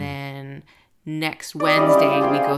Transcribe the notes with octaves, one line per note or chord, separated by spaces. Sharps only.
D5 D#5
G3 C#4 E4
G4 F5 G5
G#4 C5 F5 G#5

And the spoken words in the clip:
then next Wednesday, we go